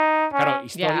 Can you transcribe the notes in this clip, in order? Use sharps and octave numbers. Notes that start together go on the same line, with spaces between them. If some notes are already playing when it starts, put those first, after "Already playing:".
Already playing: D#4
C#4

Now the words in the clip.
Ja, historia...